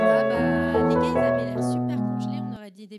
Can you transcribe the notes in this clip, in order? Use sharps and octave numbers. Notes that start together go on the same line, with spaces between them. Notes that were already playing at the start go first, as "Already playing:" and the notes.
Already playing: A3 C#5 E5
E2
E2 A4 C#5
B4
B2 C#5 E5
B2
G#3